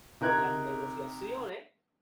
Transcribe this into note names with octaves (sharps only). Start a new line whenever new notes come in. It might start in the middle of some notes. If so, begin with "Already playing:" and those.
C3 D#4 A#4 F#6 G#6